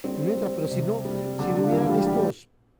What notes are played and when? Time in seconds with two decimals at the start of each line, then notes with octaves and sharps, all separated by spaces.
0.04 G3 C4
0.37 G3
0.71 C3
1.05 G3
1.39 D3 G3 D4
1.55 D3 D4
1.64 F4
1.72 E3 G3 E4
1.83 F4
1.89 G3 G4
2.06 A2 G3 G4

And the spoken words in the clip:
y no entra, pero si no, si no hubieran estos